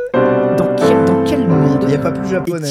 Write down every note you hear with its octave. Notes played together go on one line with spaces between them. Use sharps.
C2 B2 G3 D4 C5
G2 E3 A3 C4 A4
D2 C3 G3 C4